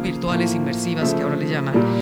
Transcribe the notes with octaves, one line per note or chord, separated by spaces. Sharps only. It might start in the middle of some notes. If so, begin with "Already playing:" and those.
Already playing: C#3 F3 A#3 F5
A2 F3 A#3
C#3 F3 A3 E5
A#2 G3 A#3